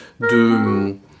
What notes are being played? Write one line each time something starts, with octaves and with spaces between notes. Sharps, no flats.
A#4
C4
F#4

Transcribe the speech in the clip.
de,